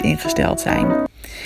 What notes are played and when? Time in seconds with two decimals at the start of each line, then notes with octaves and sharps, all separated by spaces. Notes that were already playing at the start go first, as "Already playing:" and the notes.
Already playing: F#4
0.25 E4
0.68 D#4
0.75 B3
0.83 C#4
0.90 D#4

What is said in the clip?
ingesteld zijn.